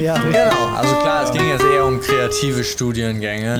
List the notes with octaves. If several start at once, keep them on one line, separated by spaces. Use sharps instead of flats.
A#3
E5
F4
D4
F#4
G4
G#4